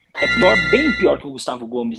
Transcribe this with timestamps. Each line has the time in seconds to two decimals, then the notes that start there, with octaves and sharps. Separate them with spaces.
0.18 B1 F6 A6 B6 C7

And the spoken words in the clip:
É pior, bem pior que o Gustavo Gomes.